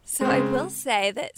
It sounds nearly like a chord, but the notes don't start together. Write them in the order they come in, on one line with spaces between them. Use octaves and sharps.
G#3 C4 C#3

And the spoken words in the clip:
So I will say that.